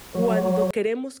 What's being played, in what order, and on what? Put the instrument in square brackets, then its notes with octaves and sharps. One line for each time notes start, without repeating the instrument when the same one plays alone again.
[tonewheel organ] F#3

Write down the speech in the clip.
cuando queremos